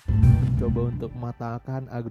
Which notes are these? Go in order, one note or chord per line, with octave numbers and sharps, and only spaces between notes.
A2
B2
C3
B2
A2
B2
D3